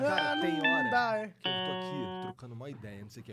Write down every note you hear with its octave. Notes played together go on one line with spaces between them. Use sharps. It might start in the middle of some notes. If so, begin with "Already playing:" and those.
G5
A5
F#3